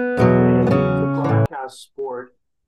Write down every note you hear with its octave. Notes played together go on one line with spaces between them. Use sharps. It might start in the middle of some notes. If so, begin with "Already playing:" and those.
Already playing: B3
E2 B2 F#3
B3
C#3 C#4
A2 E3